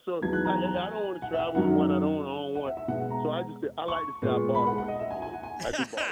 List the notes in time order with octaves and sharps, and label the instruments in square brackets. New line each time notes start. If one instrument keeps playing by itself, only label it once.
[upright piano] E2 D#3 F#3 B3 G#6
F#6
A#5
G#5
A#5
G#5
F#5
E5
F#5
F#2 D#3 F#3 F#5
F#5
E5
E5
B2 G#3 B3 F#5
F#5
A#5
C#6
A#2 G#3 B3
B5
F#5
F#5
D#5
E5
G#5
G#5
F#5
G#5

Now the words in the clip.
So I I don't want to travel with one. I don't own one. So I just say I like to say I borrow it from the weight room. I just borrow.